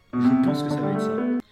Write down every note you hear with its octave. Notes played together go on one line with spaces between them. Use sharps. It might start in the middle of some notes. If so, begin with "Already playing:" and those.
B2
C3
D3
D3
G3
A3
B3